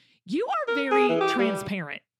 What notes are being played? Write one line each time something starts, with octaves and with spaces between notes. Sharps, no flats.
A#4
G#4
E3
G4
G3